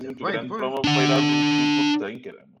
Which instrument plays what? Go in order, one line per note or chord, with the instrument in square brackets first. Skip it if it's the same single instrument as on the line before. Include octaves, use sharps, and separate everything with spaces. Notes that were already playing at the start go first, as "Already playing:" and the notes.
[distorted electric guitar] D4 F#5